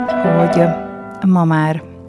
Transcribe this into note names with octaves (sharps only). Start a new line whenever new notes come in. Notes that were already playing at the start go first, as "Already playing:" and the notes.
Already playing: B3
E5
G3 D5
F#5
E5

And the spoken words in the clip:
hogy ma már